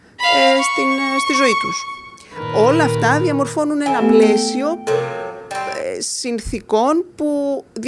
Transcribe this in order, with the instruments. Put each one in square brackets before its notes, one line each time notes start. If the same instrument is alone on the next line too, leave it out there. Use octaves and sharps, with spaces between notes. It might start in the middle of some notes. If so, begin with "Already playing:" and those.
[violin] F5 B5
C#6
[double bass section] A#2 D#3 [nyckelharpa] A#4 B4
[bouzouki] E3 A4 [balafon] G#5
[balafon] A3 B3 G4
[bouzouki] G5
[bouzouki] C3 F3 F#3 [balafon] A4 A#4
[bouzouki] G3 C4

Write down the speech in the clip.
ε, στην, ε, στη ζωή τους. Όλα αυτά διαμορφώνουν ένα πλαίσιο ε, συνθήκων που,